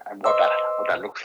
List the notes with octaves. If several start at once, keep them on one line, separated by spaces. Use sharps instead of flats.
B4 C5 D#5 C6 D6 E6